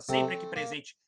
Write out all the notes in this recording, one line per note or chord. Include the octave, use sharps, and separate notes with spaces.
C3 A3 C4
A#3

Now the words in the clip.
sempre aqui presente.